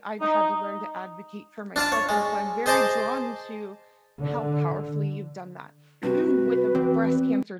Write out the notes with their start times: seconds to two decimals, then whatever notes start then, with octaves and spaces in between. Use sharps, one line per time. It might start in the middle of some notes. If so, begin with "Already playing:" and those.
0.21 D#4
1.76 D4 F4 D5 A5
1.92 C#5
2.09 G#3
2.66 G#4 C5 D#5 A5 C6 D6
4.20 D3
6.03 G2 C3 F#4 B4
6.75 E2 C4